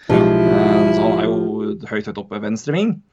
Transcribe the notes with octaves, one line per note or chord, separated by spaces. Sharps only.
B1 F3 G#3 E4 F4 G4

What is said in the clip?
Ja. Eh, så han er jo høyt høyt oppe venstre ving.